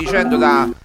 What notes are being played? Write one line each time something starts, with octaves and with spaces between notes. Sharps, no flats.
G4
A#3
B3
F4